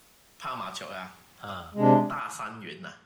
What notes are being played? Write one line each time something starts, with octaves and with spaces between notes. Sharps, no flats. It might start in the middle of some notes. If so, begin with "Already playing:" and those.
C3 G#3 D4